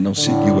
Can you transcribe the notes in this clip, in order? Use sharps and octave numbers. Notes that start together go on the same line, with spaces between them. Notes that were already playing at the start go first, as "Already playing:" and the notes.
A2 D3